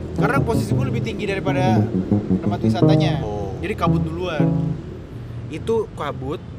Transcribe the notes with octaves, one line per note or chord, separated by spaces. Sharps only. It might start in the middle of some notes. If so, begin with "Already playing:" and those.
C#3 E3
C3 D#3
A2 C#3
G#2 C3
C#3
C3
A2
G#2
F#2
G#2
F#2
G#2
A2
C3 D#3
C#3 E3
C#3 E3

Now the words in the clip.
karena Oh. posisi gue lebih tinggi daripada tempat wisatanya Oh. jadi kabut duluan itu kabut